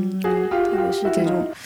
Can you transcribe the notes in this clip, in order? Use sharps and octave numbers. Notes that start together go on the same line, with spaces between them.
F#4 G#4
F4 G4
F#4
F4 G4
E4 F#4
D#4 F4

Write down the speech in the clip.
特别是这种